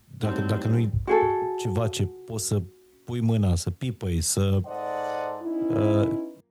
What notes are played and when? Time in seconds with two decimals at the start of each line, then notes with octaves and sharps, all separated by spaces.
0.22 A2 F#3 G3 A3 C4 D#4 F#4
1.07 F#4 G#4 A4
4.66 G#2 A4 C5 D5 D#5 F#5
5.42 B3 C#4 D#4 E4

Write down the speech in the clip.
dacă, dacă nu e ceva ce poți să pui mâna, să pipăi, să... Uh,